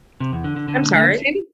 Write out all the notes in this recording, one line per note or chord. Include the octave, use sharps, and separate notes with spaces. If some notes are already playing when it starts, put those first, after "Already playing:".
C3
E2
D3
D3
D3